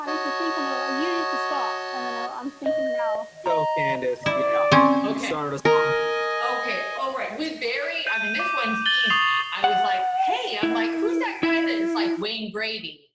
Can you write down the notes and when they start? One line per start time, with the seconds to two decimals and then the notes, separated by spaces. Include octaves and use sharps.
0.07 F#4 C#5 D#5 A5
2.66 D#5
3.46 D#5 A#5
4.26 E4 D5
4.72 C4 C#4
5.65 A#4 D#5 G#5
8.07 G6 D#7
8.39 D6
8.86 G6 A6 F#7 G7
9.10 C#6 D#6 C7 F7 F#7
9.64 F#5
10.63 E4
11.43 E4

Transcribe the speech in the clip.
I need to think of the. You need to start, and then I'm thinking now. Go, Candice. Yeah. Okay. You started us off. Okay, all right. With Barry, I mean, this one's easy. I was like, hey, I'm like, who's that guy that's like Wayne Brady?